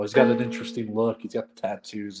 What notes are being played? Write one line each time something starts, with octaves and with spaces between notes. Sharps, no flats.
A#3 A4 B4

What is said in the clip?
He's got an interesting look. He's got the tattoos